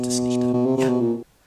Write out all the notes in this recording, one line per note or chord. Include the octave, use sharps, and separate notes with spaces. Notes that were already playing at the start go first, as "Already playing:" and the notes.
Already playing: B2
B2
C3
C3
B2
A#2